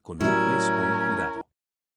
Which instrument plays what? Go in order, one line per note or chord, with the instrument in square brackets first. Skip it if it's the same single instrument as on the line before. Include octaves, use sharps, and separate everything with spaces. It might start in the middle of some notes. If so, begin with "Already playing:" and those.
[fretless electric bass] A2 F#3 G3 [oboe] C#4 [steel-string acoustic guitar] E4 [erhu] A#4